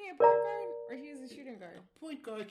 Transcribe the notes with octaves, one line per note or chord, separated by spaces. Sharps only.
A#4 D5 A#5